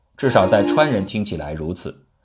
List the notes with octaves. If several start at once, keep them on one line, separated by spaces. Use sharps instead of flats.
D4 F4 A#4 G#5 A#5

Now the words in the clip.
至少在川人听起来如此。